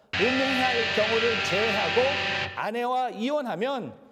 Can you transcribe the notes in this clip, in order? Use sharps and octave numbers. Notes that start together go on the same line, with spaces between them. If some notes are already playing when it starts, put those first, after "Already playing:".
F#2 G3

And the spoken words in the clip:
음행할 경우를 제외하고 아내와 이혼하면